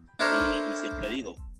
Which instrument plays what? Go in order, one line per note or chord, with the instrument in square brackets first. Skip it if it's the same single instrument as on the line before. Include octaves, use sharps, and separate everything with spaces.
[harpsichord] D4 E4 A4 A#4 C5 C#5